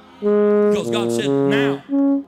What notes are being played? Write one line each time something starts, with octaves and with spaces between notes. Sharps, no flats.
G#3
A#2
C#3
C#4